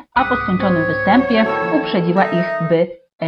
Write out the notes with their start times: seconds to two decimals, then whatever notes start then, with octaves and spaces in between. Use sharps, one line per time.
0.16 C2 G#2 F#5 D6 D#6 B6
0.60 C4 C#5
1.12 F#3
1.46 D#3 E4 A4 A5 E6
1.62 D#3 F3 A#3
2.17 D#4 E5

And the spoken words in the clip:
a po skończonym występie uprzedziła ich, by E,